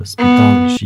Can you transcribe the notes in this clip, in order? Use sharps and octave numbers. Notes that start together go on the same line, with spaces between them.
B3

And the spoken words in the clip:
spital, și